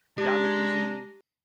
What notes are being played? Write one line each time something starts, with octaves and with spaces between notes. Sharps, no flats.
G#3 D4 G4 A#5